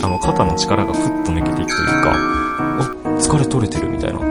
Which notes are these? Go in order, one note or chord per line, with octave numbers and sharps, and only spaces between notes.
A5
E6 F6 G6 G#6 C#7 D7
D6 G#6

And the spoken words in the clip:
あの、肩の力がふっと抜けていくというか、あ、疲れ取れてるみたいな。